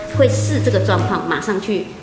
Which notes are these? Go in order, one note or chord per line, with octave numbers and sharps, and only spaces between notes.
G#2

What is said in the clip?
会视这个状况，马上去。